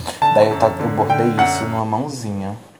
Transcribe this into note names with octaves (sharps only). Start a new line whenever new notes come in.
D3 A5
F#2
D3
D3 G5
F#2 F#5